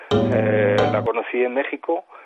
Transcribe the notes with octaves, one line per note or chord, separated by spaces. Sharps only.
A2 C#3 G3 B3
D3